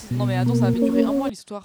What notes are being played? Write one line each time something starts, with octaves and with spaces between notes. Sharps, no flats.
B2
A#3
C#4